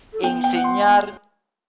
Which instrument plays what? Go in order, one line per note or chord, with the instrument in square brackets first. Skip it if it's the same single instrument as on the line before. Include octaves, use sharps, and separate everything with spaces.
[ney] A4
[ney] B3 [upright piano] G5
[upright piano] G5
F#5
C6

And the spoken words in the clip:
enseñar